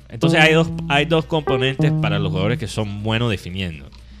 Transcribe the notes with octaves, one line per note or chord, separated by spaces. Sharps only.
E3
G4
D#3